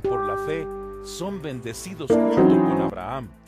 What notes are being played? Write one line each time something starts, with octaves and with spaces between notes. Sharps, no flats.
G4
A#3 D4 E4
E3 F#3 C4 C#4 D#4